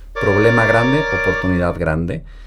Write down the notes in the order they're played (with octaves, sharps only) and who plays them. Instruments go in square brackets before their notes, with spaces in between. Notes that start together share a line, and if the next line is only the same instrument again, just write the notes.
[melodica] A#4 C#5 D5 D6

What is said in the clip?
Problema grande, oportunidad grande.